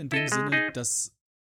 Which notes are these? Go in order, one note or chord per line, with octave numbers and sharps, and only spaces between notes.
E4 A4 D#5
G#3
D#4 G#4 D#5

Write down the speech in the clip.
in dem Sinne, dass